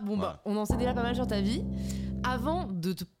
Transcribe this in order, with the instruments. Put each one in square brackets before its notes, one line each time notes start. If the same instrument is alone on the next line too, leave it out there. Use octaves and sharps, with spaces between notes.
[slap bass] C2 F2 A2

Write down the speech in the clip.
Bon, bah, on en sait déjà pas mal sur ta vie. Avant de te